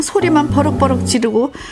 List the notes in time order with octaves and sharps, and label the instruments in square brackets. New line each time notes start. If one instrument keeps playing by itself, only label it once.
[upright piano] B1
[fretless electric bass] G2
[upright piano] B2 G3
[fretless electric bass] F#2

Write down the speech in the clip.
소리만 버럭버럭 지르고